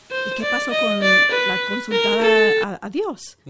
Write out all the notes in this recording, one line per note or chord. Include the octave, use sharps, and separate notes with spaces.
C5
D5
D#5
D5
B4
A#4
A4